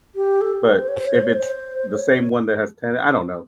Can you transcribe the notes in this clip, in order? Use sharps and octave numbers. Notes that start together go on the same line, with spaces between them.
G4
A4
B4
C5
C#5
C5
C#5
C5
C#5
C5
C#5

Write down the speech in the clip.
but if it's the same one that has 10, I don't know.